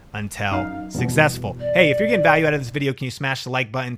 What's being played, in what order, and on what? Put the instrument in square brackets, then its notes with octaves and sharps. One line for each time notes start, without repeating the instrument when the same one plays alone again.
[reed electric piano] F#2 D#4 F5
E2 G2 B2
[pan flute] D5